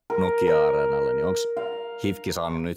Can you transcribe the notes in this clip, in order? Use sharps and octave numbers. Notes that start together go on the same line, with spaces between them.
A#4
A#4
F5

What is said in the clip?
Nokia-areenalle, niin onko Hifki saanut nyt